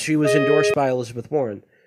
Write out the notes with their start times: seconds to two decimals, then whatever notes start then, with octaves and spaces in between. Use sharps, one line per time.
0.23 G#4 D#5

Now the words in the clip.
She was endorsed by Elizabeth Warren.